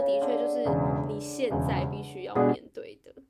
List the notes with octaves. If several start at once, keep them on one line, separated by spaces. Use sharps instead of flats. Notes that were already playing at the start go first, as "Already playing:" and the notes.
Already playing: C#3
D3
E1 E2 C#3
E1 E2 C#3
B2 D3 G#3 B3 D4 G#4